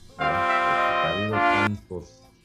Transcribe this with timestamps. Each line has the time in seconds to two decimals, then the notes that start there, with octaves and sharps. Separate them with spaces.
0.20 G3 C4 F4 F5
0.48 E5
0.76 D#5
1.33 A#3 D4 F4